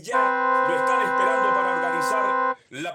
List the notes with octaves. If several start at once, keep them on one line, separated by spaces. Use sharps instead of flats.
C4 B4 C5